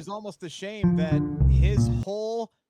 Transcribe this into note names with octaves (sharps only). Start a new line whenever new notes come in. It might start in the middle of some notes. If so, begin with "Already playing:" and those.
F3
D3
C2
A#2